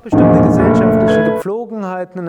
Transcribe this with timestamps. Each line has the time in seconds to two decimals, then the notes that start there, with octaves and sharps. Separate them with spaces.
0.12 A#1 E2 G#2 B2 D#3
0.59 F#1 A3
1.08 B4 G#6